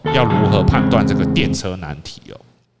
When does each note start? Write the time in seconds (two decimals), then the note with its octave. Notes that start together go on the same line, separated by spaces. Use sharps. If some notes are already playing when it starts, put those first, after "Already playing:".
0.05 D#2 A4 A5
0.30 D2 C3 F#3 G#4 A5
0.70 E2 C#3 G#3 C4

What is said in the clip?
要如何判断这个电车难题哦？